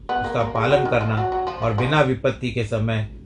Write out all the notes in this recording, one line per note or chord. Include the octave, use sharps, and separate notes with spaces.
B3
A#3
A#3
G#3
F#3
D#3
F3
F#3
F#3
F3
F3
F3